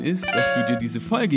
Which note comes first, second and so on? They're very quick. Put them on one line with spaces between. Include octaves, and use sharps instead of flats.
D5 G5 F5 C#5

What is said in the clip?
ist, dass du dir diese Folge